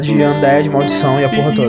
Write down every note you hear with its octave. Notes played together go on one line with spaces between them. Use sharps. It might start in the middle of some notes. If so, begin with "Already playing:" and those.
A2
G2 D4
F4
E4
F4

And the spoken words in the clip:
De Isso. undead, maldição e a E, porra e toda.